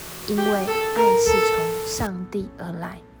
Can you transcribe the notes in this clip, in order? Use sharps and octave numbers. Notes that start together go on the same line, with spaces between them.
G4
A4
A#4
A4